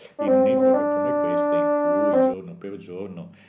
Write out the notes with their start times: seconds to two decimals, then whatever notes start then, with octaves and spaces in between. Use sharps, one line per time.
0.19 D4
0.27 C4
0.43 C4
0.58 C4
0.74 D4
2.13 C4